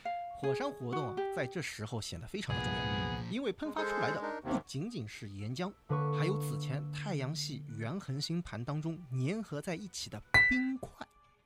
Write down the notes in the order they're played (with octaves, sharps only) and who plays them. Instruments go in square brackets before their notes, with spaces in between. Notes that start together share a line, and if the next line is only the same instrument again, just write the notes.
[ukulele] F5
G#4
F#4
G4
[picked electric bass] C2 [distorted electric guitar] A#2 F3 [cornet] B3 [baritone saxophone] G#4
[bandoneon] G#3
[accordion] G#3 [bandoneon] G#4 A4 C5
[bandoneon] D4 D#4 A#4
[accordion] D#2 C3 D#3 [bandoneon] A#3
[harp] D3 A#3 B4 B5 C#6
[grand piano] B6